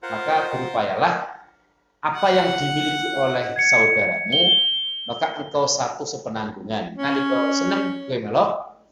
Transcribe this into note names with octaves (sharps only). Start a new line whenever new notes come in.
F4 A#4 C5 F#5
F#5
G#6 C7 C#7
G7
C#4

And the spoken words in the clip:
Maka berupayalah apa yang dimiliki oleh saudaramu, maka engkau satu sepenanggungan. Nalika seneng gue melok,